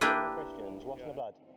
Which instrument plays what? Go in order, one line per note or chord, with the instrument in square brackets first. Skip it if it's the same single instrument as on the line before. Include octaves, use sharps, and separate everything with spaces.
[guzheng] A#3 D4 E4 G4 B4